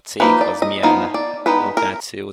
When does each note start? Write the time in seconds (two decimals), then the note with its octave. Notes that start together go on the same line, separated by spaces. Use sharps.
0.20 F3 A#3 D#4 B4
0.41 D5
0.62 D#5
0.83 F3 B3 D#4 F5
1.14 D5
1.46 G#3 B3 D#4 B4
1.77 A#4